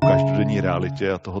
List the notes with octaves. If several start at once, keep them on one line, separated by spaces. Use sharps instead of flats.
C#3 E5 A#5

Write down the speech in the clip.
každodenní realitě a toho,